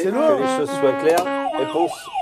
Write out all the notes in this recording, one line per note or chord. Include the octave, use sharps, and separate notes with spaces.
A#3
C4
C#4
C#4
D#4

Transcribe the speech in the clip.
c'est que les choses soient claires. Réponse